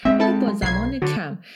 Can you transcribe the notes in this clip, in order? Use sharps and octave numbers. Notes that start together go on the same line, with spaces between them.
G#3 C4 E5
E4 A4 A5
G#3
B1 G#6 C7
D3 F#3